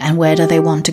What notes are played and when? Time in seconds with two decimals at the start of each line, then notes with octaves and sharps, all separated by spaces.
0.27 G4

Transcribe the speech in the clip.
and where do they want to